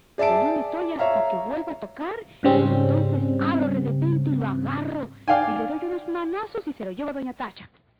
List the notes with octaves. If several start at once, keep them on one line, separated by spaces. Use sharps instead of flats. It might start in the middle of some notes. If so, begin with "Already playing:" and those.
G#4 D5 E5 A5 D7
C#5 E5 F5 A#5
G#2 C#3 G3 C4 C#4
D5 F5 G5 G#5